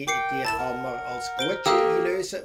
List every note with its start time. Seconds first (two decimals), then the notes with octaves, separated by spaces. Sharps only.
0.08 A#4 G5 D6 C7 C#7
0.45 E4 A5 A6 E7
0.58 A#4 F#5
1.39 C5 D7 G7
1.66 A#3 G4 A4 F5 D#6 E6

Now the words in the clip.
die kann man als Gutschein einlösen